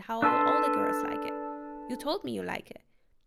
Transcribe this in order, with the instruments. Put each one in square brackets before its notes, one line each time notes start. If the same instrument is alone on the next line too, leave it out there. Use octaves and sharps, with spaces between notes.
[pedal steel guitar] D4 A4 B4 A5 C6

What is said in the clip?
How all the girls like it. You told me you like it.